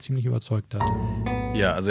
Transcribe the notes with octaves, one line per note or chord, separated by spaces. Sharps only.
A#1 F#2 A2 A#5
B3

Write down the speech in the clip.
ziemlich überzeugt hat. Ja, also